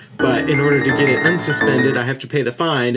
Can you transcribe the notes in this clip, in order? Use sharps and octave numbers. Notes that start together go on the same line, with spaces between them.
D#2 C#3 F#6
A#6
C7
A#6
C7
A#6
A#1 A2 A6
A#6
C7
A#6
A6
F#6
A1 A2 A6
A#6